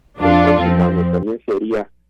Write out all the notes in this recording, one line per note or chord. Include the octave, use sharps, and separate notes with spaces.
F2 F3 D4 F4 A4
F2 F3 C4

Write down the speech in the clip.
del próximo año. También sería